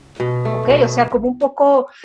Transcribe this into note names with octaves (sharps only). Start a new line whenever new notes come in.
B2
A3
B2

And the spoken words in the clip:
¿ok? O sea, como un poco